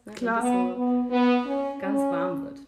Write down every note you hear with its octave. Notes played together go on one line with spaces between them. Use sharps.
B3
B3
B3
C#4
C#4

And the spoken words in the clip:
Ne? Klar. Wenn es so ganz warm wird.